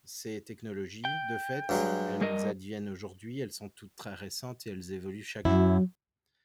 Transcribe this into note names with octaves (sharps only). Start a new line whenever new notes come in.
G5
G2 F#3 G#3
G3 A#4 D#5
F#2 F#3 E4